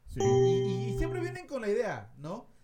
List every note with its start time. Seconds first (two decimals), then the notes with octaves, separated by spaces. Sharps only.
0.20 B2 G4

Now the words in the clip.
Sí. Y, y- y siempre vienen con la idea, ¿no?